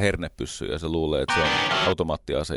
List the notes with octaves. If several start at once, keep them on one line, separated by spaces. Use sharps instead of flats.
B3 G5 A#5 D6
B2 D#3 B3 D4
C#4
F3 F#3 G4 A4 E5 F6